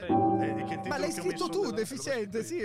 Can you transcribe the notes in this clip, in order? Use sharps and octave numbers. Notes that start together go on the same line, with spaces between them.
A2 G3 G5